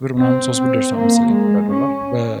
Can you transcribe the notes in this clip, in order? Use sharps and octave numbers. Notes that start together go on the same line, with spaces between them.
C4
C4
A#3
G#3
C#4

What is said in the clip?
ብር ምናምን ሶስት ብር ደርሷል መሰለኝ። በዶላር?